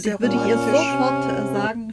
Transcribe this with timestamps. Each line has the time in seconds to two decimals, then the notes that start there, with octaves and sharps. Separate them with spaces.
0.24 A#2 C#4
0.91 C3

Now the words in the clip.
sehr ich, ihr sofort äh, sagen,